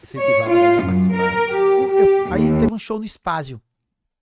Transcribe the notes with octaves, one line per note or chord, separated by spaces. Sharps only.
C#5
F4
F#2
A#4
G4
G4
D#2